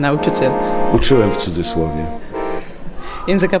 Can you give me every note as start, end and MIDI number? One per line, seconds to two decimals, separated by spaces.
0.14 0.96 53
0.14 0.96 56
0.14 0.96 58
0.14 0.96 62
0.14 0.96 63
1.09 1.42 68
1.09 1.42 70
1.09 1.42 72
1.09 1.42 77
1.62 2.16 58
2.32 2.57 63
2.32 2.57 64
2.32 2.57 67
2.32 2.57 69
2.32 2.57 70
2.32 2.57 72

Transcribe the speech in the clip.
nauczyciel? Uczyłem w cudzysłowie. Języka